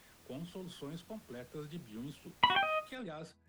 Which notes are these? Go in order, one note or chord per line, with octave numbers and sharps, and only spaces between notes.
B5
F#4
G5
D#5